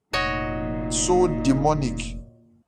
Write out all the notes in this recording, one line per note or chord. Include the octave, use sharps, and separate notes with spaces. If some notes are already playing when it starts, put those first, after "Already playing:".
F1 A#2 D#4 F#4 C#5 D#5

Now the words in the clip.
so demonic